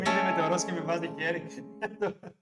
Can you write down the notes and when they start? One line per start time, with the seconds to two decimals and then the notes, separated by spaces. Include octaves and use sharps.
0.05 G#3 A3 C#4 A4 C#5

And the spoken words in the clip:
με είδε με το ροζ και με βάζει χέρι.